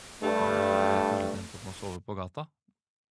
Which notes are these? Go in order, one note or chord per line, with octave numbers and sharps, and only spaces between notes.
G2 A3